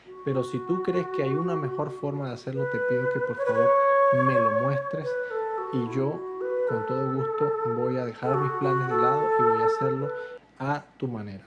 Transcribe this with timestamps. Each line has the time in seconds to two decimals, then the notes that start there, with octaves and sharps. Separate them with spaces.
0.06 F#4
2.55 B4
3.37 C#5
3.46 B4
3.54 C#5
5.03 B4
5.31 A4
5.58 F#4
5.86 E4
6.13 F#4
6.41 B4
6.69 A4
8.24 A4
8.34 F#4
8.62 F#4
8.90 A4
10.00 B4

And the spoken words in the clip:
pero si tú crees que hay una mejor forma de hacerlo, te pido que por favor me lo muestres y yo con todo gusto voy a dejar mis planes de lado y voy a hacerlo a tu manera.